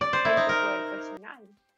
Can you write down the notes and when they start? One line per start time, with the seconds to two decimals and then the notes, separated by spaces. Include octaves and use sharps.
0.01 D5
0.13 C5
0.25 E4
0.37 D#4
0.49 A#4